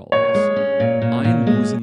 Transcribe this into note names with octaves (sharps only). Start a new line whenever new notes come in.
A#2 C#5
G#3
C#4
A#2
A#2
A#2
G#3